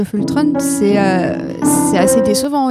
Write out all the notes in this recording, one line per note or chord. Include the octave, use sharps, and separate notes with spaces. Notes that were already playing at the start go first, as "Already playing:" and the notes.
F2 C#3 E3
C#4
F2 C#3 E3
F2 C#3 E3 D4
C4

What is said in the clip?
of Ultron, c'est euh, c'est assez décevant.